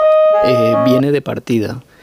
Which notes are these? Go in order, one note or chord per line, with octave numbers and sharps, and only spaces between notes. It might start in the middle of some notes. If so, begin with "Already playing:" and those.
Already playing: D#5
G#4
C#4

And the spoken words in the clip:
eh, viene de partida.